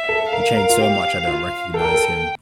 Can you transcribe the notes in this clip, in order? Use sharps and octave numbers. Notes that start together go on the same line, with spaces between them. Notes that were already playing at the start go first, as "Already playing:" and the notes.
Already playing: E5
A4
A#4 F5
A#4
F4
G4
F4
A4 G5
A#4
A4